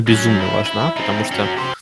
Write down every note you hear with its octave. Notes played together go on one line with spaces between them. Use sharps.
F#3 C#4
E4
E4
C4 D#4
C#4 F#4
G4 C5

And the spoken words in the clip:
безумно важна, потому что